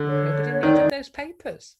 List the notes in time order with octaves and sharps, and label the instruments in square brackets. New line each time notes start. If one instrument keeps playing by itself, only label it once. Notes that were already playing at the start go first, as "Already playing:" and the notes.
Already playing: [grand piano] D3
[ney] C#5
[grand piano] D#3 [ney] D5